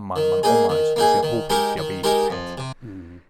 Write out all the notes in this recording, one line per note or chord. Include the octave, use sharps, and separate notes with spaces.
D#3
A#3 D#4 G#4
D#3
A#3 D#4 G#4
D#3
G#3 D#4 G4 A#4
D#3
G#3 D#4 G4 A#4
F2
C3